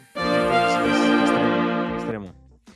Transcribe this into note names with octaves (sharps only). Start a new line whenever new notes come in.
F3 A#3 D4 D5
F5
G5